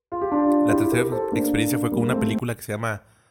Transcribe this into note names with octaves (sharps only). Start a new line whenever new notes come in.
F4
G4
D4 F4
F4
E4 G4
G4 A#4
A4 C5
A#3 D4
G3 A#3
A#3
A3 C4